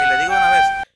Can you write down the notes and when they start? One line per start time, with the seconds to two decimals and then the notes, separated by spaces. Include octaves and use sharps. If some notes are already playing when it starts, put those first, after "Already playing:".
Already playing: F#5
0.30 G5